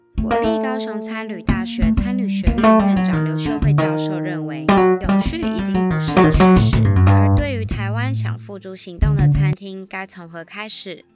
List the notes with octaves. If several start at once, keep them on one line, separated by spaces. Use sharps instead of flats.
A3
A#3
A3
A#3
A3
G3
A#3
G3
A3
G3
F#3
D#3
D3
D3
D#3
G3
F#3
F#3
G3
A#3
A3
G3
F#3
D#3
D3
F#3
D#3
D#3
F#3
A2
A2
G2
F#2
G2
G2
A2
D3
D3
D3